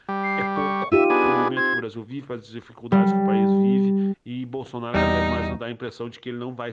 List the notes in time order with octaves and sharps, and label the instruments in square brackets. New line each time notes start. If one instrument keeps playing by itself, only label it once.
[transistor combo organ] G3
[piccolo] C7
C#6
[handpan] D#4 F4 G4 [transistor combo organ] E5 [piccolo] D#7
[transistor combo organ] B3 D4 G#4
[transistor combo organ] C4 [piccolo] G#6
[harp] G3
[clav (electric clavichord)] E2 G3 [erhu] D#4